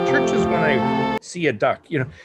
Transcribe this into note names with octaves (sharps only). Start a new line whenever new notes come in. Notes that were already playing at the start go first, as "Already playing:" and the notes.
Already playing: F3 G4
C3
A3
F3
F3 A4
A3
C3
C3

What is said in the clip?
Church is when I see a duck, you know.